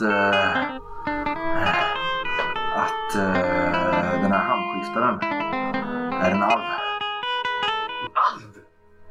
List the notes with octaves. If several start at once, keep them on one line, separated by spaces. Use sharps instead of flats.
A4
G#4
C4
D4
C4
D4
D4
E4
G#4
F4
G#4
C5
B4
A4
C4
D4
E4
D4
C4
F4
E4
D4
E4
C4
C4
B3
C4
F4
E4
G#4
F4
G#4
G#4
B4
B4
G#4
A4
B4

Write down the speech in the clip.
Eh, att eh, den här hamnskiftaren är en alv. Alv!